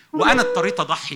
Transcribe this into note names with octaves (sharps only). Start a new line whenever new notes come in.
D#4
A4
D#4
C#5
B4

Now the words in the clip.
وأنا اضطريت أضحي